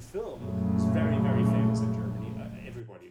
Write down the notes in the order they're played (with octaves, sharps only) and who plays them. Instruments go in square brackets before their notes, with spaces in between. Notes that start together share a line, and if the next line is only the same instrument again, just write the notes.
[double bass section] A#1 F#2 C#3 G#3 A3